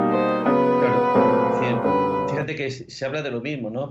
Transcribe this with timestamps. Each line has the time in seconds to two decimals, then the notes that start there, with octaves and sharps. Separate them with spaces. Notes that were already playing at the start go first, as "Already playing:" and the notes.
Already playing: B2 G3 A#3 D#4
0.11 C5
0.46 C#3 F#3 B3 B4
1.15 C2 A#2 F#3 A3 C4
1.84 F#2 D3 G3 B4